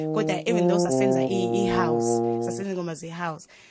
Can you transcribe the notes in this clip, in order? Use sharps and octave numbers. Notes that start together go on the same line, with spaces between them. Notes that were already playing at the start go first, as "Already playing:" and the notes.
Already playing: D#3
F3
C3
A#2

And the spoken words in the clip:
Kodwa even though sasenza i- i-house sasenza ingoma ze-house